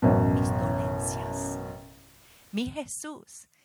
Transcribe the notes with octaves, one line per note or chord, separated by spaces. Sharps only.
A1 F#2 B2